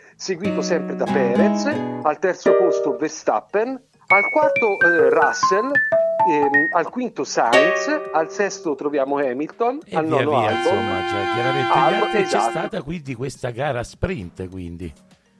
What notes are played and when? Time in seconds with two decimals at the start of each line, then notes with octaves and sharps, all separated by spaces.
0.44 F#3 D#4 D5
1.06 C3 G3 F#4 G4 C5 G#5
1.35 G#3 D#4 E4
1.71 B2 D4 G#4
2.46 G4 A#4 D5 D#5
4.10 C#7
4.42 C#5
4.56 D7
4.81 G6
4.99 A#4
5.22 F#6
5.43 C6
5.75 A6
5.92 E5
6.20 A5
6.42 G#5
6.54 A#6
7.53 F#4 G4 C#5 D#5
10.48 F4 G5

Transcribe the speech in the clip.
seguito sempre da Perez, al terzo posto Verstappen, al quarto eh, Russell, ehm, al quinto Sainz, al sesto troviamo Hamilton, E al via nono via, Albon. insomma, già chiaramente gli Albon, esatto. c'è stata quindi questa gara sprint, quindi.